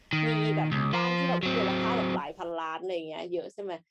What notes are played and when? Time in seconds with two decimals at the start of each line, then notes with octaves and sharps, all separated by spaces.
0.13 D#3
0.72 C#2
0.93 F3 C5
1.43 F#3 C4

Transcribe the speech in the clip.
มีแบบบ้านที่แบบมูลค่าแบบหลายพันล้านอะไรเงี้ยเยอะใช่ไหม